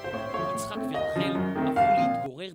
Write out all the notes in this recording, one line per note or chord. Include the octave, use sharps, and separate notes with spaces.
C5
A2 C#5
F3 A3 C#5
A2
A3 C4
D#2 D#5
C#3 F3
F#2
D#3 A3 C4
C2 F5
A#2 F3 C4